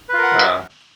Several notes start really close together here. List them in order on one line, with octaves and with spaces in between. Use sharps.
B4 F4 A#4 F#5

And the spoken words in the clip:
uh,